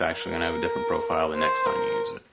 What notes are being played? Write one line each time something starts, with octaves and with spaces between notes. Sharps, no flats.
A#4
C5
A#4